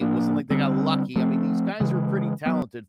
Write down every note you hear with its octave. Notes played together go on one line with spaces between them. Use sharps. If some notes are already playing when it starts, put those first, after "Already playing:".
Already playing: A2 F3 A#3 D4
D3 G3 C4
F3 A3 C4
C#3 E3 G#3
F#3 B3